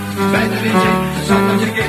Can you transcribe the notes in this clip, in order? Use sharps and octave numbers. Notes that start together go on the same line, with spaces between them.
G3
F#3
G3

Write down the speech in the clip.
Bij de zit, sappeltje